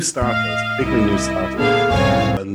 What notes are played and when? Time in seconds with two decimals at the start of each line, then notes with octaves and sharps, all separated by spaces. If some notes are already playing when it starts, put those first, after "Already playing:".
0.21 A2 D#5 F5
0.79 C2 E4 D#5
1.58 A#2 D3 B3 G#4 F5
1.90 C2 F#2 A2 C#3 C4 C#5 F5 G#5